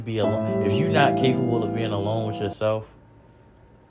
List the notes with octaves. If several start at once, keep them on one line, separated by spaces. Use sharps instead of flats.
A2 E5
G3
A2
E3 F5
B3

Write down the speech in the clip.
be alone. If you're not capable of being alone with yourself,